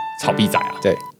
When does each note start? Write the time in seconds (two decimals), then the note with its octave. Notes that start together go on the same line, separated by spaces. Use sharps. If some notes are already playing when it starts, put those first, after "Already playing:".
Already playing: A5
0.23 D3 G3
0.55 B5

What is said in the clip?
炒币仔啊，嗯对